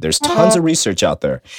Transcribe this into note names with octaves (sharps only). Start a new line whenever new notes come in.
D4
F4
A3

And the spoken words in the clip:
There's tons of research out there.